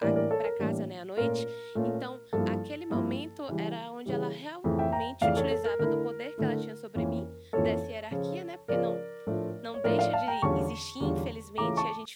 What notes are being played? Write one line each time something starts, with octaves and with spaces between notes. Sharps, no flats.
A2 E3 G3 A#3 D4 A#4 D5
A#4 D5
A4 C#5
A#4
A2 E3 G3 A#3 D4
A#2 A3 C#4 F4 A#4
A#2 A3 C#4 F4
G2 F3 A#3 E4 A4
G2 F3 A#3 E4
C#3 E3 G3
C#3 E3 G3
F2 C#3 E3 A3
E5 G5
G5 A#5
F2 C#3 E3 A3 D5 F5
A4 C#5
A4
A#4
D3 A3 E4 A#4
D3 A3 E4
F2 E3 A#3 C#4 F4
F2 E3 A#3 C#4 F4 A4 C#5
C#3 F3 C#4 F4
C#3 F3 C#4 F4 A#4 D5
A2 F3 A3 D4 F4
C#5
A2 F3 A3 D4 F4 A#4 D5
D5 F5
F5 A5
G5 A#5
E2 D3 G3 C#4 F4 A5 C#6
E2 D3 G3 C#4 F4
C#3 E3 A3 C#4 F4 A#5 D6
A5 C#6